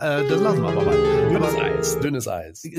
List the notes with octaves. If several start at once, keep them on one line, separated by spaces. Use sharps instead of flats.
G#4
C#3 G4
E3
C#3 G#4
G4
D2
G#4
D2 A4
E3
A#4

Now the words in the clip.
Äh, das lassen wir aber mal. Dünnes aber, Eis, dünnes Eis.